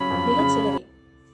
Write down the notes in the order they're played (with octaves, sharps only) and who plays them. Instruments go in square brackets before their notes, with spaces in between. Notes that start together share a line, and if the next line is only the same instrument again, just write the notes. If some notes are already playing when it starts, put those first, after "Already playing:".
Already playing: [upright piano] C#3 F#3 C#4 [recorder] B5
[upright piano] F2
C#3